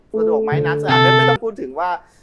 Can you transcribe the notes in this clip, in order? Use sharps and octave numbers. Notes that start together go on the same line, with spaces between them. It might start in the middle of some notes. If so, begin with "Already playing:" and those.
A3
D3
C3 A4